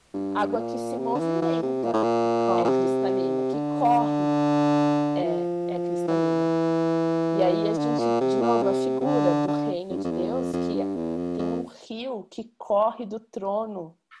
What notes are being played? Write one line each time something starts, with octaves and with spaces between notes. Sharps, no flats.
G2
A#2
C3
D3
E3
E3
C3
A#2
A2
A#2
A#2
C3
D3
F3
E3
D3
A#2
C3
A#2
C3
C3
D3
D3
F2
G2
F2
E2
F2
F2
G2
E2
F2
F2